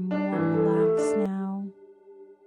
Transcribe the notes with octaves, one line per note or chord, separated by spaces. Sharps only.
D4
E3
A4
A3
D4